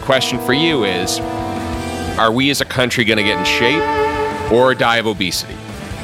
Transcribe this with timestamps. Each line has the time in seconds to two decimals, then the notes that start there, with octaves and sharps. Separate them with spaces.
0.05 A#3 B3 E4
3.17 D4 A4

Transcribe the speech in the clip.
question for you is are we as a country going to get in shape or die of obesity?